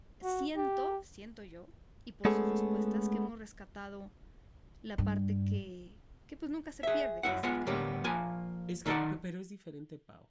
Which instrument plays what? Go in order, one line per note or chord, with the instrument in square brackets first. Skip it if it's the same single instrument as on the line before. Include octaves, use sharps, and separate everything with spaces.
[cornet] F#4
G4
[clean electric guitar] G#3 A3 B3 C#4 G#4 A4
[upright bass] G2
[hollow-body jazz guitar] G#4 E5
F#2 E4 F#5
G#3 B3 F4 F#5
A2 D3 G3 A#3 B3 G4
F3 A#3 G#5
D#3 D#4 A4 C5 D5 F#5